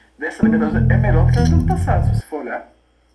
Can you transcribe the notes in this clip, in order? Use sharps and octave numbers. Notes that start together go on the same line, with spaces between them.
A3
E1
E1
E2
F#1
D1